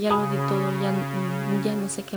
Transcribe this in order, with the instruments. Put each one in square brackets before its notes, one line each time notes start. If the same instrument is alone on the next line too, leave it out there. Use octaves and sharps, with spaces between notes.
[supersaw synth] C#3 [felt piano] G#5 B5 D#6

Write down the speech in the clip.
ya lo di todo, ya, ya no sé qué